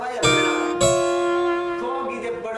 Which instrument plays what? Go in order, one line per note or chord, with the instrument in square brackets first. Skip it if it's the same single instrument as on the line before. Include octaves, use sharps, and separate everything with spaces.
[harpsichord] D#4 A#4 D6 [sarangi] F4
[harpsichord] C#5 E5